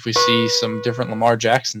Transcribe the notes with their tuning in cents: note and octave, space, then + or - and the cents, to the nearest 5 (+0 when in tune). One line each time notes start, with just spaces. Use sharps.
B4 -30 C#6 -25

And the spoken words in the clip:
if we see some different Lamar Jackson